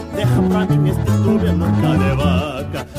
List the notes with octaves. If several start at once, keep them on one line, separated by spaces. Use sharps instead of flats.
B2
F#3
D3
D#1
G#2
A3
F2
G#2
D#3
F#2
C2
F2